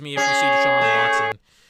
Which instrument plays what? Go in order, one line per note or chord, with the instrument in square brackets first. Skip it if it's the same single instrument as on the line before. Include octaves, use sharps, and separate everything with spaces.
[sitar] C#4 [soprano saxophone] G#4
[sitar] A3